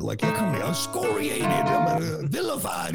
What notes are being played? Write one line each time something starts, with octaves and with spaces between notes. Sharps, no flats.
A2 D#4 E5
C#4
D4 A4
D3 A3 D#4 F4
F4 D#5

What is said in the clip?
Like, look how many, I was scoriated. I'm uh, vilified.